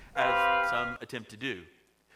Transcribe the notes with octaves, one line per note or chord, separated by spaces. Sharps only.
C4 G4 B4 F5